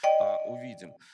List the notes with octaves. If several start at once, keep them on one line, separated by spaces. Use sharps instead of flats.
D5 D#5 G5